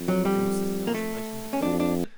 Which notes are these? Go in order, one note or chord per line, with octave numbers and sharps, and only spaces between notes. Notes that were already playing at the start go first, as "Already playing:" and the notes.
Already playing: F2
F#3
G3
A#3
A3
C#4
F2 D4
D4